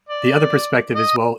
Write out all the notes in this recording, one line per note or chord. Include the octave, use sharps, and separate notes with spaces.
D5
D#5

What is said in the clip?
the other perspective as well.